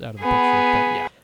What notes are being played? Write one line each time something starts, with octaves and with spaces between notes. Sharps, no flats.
B3 G#4